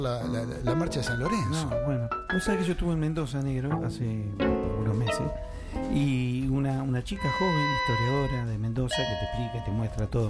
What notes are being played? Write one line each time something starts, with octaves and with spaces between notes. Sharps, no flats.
E2
E4
F1
F#6
C6
D5
E6
G#6
A4
A2 E3
D#3 A3 C#4 F#4 C5
D#5 E5 A#5
C4 D#4
C5 B5
D#5 F5 A#5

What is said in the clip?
la, la- la- la marcha de San Lorenzo. No, bueno, vos sabés que yo estuve en Mendoza Negro hace eh, algunos meses y una, una chica joven, historiadora de Mendoza, que te explica y te muestra todo